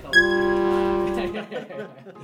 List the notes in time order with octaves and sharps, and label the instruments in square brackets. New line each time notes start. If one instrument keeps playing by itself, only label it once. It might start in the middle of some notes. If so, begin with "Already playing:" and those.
[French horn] G3 [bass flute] F4 [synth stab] G#6